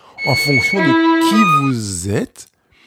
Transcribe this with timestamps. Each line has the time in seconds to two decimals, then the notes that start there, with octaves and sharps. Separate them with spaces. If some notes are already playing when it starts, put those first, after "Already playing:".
0.21 C#7
0.77 E4
1.34 D#6